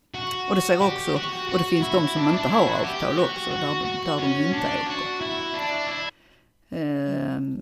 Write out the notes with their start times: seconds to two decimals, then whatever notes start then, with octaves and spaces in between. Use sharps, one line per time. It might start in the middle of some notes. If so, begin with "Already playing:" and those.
0.14 F#4
0.81 G4
1.15 F#4
1.49 F#4
1.82 E4
2.16 D4
2.34 D4
2.50 E4
2.67 F#4
2.84 G4
3.17 F#4
3.51 F#4
3.85 F#4
4.18 C#4
4.53 D4
4.86 F#4
5.21 E4
5.54 D4
5.87 E4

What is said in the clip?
Och det ser också, och det finns de som inte har avtal också, där, där de inte åker. Eh,